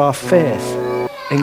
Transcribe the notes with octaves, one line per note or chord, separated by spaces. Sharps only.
B2 A3 C#4 F#4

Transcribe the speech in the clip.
our faith in